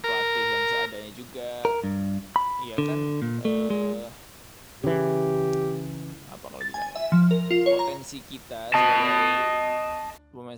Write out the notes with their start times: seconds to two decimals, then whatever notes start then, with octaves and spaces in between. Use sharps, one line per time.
0.04 A#4
1.65 A#4
1.84 G2
2.36 B5
2.78 D3
3.22 A#2
3.45 A3
3.70 G#3
4.84 C#3 E3 G4
6.61 A6
6.74 G#5
6.96 E5
7.12 F3
7.31 A#4
7.51 F4
7.66 C#5
7.79 A#5
8.74 D#5 A5